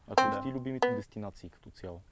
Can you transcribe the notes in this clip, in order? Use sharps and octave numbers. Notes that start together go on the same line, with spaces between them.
C4
B3